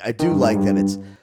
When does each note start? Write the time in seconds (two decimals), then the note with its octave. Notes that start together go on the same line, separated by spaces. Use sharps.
0.20 D#3
0.31 G2
0.43 G#2
0.54 G2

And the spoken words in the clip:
I do like that it's